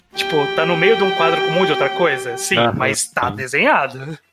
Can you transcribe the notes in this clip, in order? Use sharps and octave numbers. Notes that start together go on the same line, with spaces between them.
G4 G5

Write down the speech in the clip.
Tipo, tá no meio de um quadro comum de outra coisa? Sim, ah, mas tá desenhado.